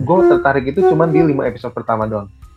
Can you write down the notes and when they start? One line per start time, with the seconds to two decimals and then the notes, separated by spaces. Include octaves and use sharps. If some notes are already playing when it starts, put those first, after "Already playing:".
0.15 F4
0.80 F#4
1.11 F#4